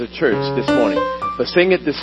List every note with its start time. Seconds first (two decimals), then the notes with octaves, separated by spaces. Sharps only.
0.32 C#3
0.68 D4
0.96 C5
1.22 D6